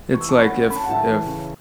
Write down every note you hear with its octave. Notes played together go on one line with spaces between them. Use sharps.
E3 C#6
E6
C#4 A5 C#6
F#5 B5
C#4
C#4 B5
A5
F#5
A2 E5 A5
E3
C#3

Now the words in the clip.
It's like if if